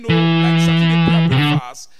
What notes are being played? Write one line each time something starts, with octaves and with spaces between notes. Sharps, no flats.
E3
C3
D3